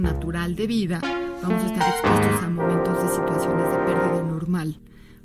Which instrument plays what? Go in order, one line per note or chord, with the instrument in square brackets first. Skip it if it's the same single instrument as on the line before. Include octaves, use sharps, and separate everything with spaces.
[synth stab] C#2
C#4 F4
[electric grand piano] A3
[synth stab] A#4 F#5 C6 [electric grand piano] G5 A#5
[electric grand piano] D#2 G#2 [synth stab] D#3 B3
[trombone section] D2 A2 F3 C4 G4 A#4